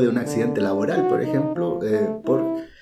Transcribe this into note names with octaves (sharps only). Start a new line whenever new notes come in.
D3
D4
F#4
D#4
F3
A3
E4